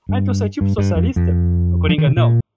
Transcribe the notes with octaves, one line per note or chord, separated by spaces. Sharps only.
G2
G2
G2
F2
F2
F3
D#3
C3
A#2